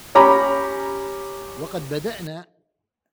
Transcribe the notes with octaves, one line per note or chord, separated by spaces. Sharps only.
C#4 G4 A#5 B5